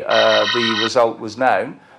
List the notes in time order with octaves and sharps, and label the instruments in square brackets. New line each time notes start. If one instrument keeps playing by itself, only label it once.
[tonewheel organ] B5 C6 D#6 E6 F#6 A#6